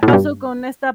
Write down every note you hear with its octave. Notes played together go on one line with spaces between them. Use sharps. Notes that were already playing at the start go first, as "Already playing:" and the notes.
A2
B2
G2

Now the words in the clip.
pasó con esta